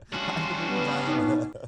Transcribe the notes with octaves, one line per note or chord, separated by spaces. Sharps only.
G2 C#4 D4 F#4 F5 C6
B3
D#4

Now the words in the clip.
अहिले त कोही पनि जाँदैन होला।